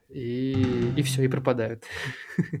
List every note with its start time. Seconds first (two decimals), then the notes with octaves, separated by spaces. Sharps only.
0.54 G#2
0.63 C#4
0.73 F3
0.82 C3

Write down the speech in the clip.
И, и все, и пропадают.